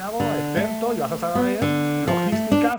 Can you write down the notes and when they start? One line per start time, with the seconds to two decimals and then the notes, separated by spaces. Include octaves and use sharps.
0.20 D3
0.57 A3
1.35 B3
1.62 D3
2.08 F3
2.32 A3
2.52 D4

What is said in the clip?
hago experto y vas a saber logística,